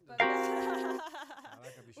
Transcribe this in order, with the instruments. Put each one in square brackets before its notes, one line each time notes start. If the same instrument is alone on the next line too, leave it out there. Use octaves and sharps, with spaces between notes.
[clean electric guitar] C4 F#4 G4 A#4 F5